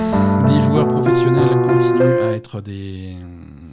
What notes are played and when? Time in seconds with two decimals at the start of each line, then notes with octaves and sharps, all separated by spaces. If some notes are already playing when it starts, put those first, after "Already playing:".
Already playing: A3
0.13 G2
0.44 A3
0.76 B2
1.06 F4
1.37 B2
1.69 F4
2.00 C5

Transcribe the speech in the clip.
les joueurs professionnels continuent à être des.